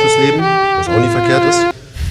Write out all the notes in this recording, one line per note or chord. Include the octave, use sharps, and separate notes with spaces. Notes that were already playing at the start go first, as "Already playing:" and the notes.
Already playing: A4
G4
F4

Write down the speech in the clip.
fürs Leben, was auch nie verkehrt ist,